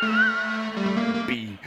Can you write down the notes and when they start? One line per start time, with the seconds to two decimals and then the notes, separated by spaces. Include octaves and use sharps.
0.02 A3
0.77 G3
0.86 A3
0.97 A#3
1.15 A#3